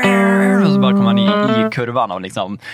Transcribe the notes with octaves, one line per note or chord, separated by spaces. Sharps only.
G3
G#3
A3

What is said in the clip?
Och så bara kommer man i, i kurvan och, liksom,